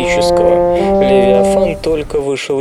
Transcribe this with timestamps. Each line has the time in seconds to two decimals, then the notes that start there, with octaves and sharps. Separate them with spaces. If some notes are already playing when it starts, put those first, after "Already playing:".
Already playing: F3
0.78 G3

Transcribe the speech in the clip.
исторического. Левиафан только вышел